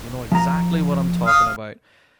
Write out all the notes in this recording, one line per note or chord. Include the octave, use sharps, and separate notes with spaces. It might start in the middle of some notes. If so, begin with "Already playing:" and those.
F3 A#5
F5 D#6